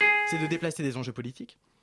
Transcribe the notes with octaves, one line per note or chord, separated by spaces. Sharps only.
G#4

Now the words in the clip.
c'est de déplacer des enjeux politiques.